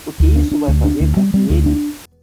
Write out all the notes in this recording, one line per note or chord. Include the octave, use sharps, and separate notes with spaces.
D2
D4
D4
D2
D4
D2
G3
G3
D2
D4